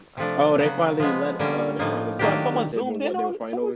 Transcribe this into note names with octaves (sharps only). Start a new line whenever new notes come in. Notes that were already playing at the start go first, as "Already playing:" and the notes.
C3 F3 A3 D4
C#3 F#3 B3
F3 G#3 B3
D3 G3 A#3 C#4
A2 F3 A#3 D#4
D#3 F#3 A#3 D4 G4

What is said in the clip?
Oh, they finally let. Uh, they finally Bro, brought it to someone zoomed in they on someone over.